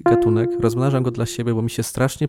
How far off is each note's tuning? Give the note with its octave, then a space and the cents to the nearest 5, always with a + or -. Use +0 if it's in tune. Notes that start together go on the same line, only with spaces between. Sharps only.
F4 -5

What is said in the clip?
gatunek, rozmnażam go dla siebie, bo mi się strasznie